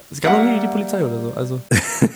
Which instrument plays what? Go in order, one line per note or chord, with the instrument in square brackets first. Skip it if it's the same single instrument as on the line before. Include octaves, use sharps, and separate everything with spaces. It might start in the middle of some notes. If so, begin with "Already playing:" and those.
[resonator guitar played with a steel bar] G3 A#3 E5 F#5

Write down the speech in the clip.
Es gab noch nie die Polizei oder so. Also